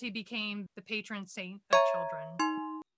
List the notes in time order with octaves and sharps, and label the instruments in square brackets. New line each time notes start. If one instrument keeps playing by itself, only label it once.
[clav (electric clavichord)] C#5 [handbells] E5 A#5 G#6
[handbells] D#4 C6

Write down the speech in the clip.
he became the patron saint of children.